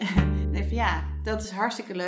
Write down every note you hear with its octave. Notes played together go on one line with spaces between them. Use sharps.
D2 D3 G3